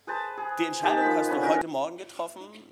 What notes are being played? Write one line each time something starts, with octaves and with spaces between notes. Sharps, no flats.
G#4 B4 C5 A5
G#4
D#3 D#4 G4 A5
F3 F#5 B5
D3 C#4 B4 G#5
D#4 F#4 A#4